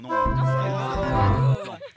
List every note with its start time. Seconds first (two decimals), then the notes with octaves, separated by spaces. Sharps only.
0.09 E4 C5
0.25 C3 E4
0.43 C5 E5
0.60 G3
0.78 C4 G4
0.94 E3 G3
1.03 C3
1.11 A2 C4 E4 G4
1.20 G2
1.29 C3 E4